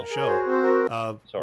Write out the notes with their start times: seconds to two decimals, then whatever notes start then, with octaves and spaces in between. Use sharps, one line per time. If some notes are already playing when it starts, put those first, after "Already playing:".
Already playing: A#4
0.10 G#4
0.17 C#5
0.28 F#4 C5
0.46 C4
0.51 C5
0.63 F#4 A#4